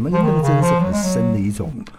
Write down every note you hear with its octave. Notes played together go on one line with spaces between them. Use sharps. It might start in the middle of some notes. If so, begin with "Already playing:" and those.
F3
D#3
C#3
F3
F#3
G#3
F#3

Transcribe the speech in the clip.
那个那个真的是很深的一种